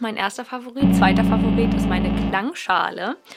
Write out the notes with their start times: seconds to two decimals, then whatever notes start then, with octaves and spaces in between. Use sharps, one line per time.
0.82 A1 F#3 G#3 C#4